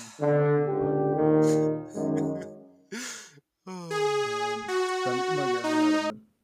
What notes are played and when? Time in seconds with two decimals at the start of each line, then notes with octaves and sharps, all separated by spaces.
0.20 D3
0.67 C#2 D3 G4
1.16 D#2 A#2 D#3
1.95 F#2 D#3 G#3
3.90 G#4
4.68 F#4
5.64 D#4